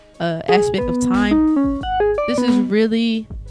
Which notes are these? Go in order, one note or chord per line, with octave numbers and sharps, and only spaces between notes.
G#4
B3
D#4
C#4
F#5
G#4
D5
B3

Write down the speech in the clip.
uh, aspect of time. This is really